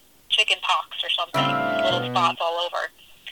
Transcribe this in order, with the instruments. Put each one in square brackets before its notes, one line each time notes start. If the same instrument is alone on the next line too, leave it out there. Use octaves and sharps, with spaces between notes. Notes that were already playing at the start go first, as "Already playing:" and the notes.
[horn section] A2 D4 F5 [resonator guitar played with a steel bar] C#3 G3 C4 [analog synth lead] E5
[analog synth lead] B2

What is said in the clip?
chicken pox or something, these little spots all over.